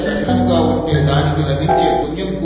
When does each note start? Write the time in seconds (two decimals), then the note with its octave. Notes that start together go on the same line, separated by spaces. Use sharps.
0.06 G#3 A6
0.28 G2 G3 B3 F#5
0.90 F2 D3 D#3 G#6
1.68 F#4 B4 E5 F5 G5 G#5